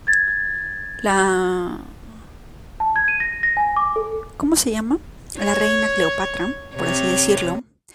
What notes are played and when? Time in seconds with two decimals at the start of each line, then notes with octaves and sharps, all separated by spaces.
0.07 G#6 A6
2.80 A5
2.96 G#6
3.08 D#7
3.20 A#6
3.43 A#6
3.57 G#5
3.76 D6
3.96 A4
5.38 C#5
6.74 C3 C#5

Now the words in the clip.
la, ¿cómo se llama? La reina Cleopatra, por así decirlo.